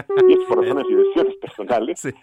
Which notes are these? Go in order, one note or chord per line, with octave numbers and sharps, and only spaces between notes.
G4
F#4
F#4
G4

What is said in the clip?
y es por razones y decisiones personales.